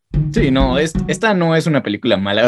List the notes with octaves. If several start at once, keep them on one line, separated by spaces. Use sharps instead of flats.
D#3
E3
F3
F#3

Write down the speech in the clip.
Sí, no, esta no es una película mala.